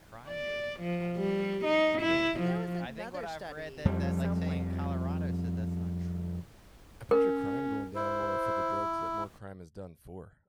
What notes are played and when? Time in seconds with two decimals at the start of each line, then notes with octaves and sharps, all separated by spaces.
0.28 D5
0.79 F3
1.17 G3
1.65 D#4
2.01 E4
2.40 F3
3.85 F2 F3 G3
7.11 C#4 A#4
7.95 E4 C5